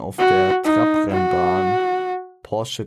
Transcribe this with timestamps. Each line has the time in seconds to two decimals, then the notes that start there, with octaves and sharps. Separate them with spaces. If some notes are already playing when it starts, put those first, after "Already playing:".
0.18 F#4
0.64 D#4
1.12 F#4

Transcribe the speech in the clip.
auf der Trabrennbahn, Porsche